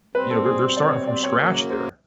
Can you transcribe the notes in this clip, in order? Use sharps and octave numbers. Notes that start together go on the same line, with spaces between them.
B2 G3 C4 B4
A4
G#4
D5
C#5
D5
C#5
F#2 C#3 F#3 A#3 C#5
C5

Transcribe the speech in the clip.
you know, they're, they're starting from scratch there.